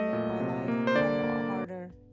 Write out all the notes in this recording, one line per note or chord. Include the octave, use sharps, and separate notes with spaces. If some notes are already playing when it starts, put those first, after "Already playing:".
Already playing: A3 D#5
A#2
C3
A#3
C5
D3 D5
A#3